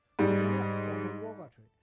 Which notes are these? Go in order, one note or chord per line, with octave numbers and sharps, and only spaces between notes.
G#2 G3